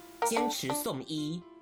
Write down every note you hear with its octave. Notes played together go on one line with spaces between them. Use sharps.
A#3 A#4
D3 D4
D4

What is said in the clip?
坚持送医，